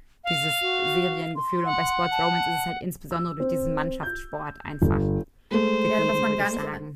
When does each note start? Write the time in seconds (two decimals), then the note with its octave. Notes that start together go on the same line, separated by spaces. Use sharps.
0.24 F5
0.61 F#4
1.36 C6
1.65 F#5
2.11 A5
3.11 E6
3.40 C4
4.03 G6
4.82 G1
5.51 G#3 A3 C5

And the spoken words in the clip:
dieses Seriengefühl. Und bei Sports Romance ist es halt insbesondere durch diesen Mannschaftssport einfach gegeben, ja, was man gar nicht, sagen.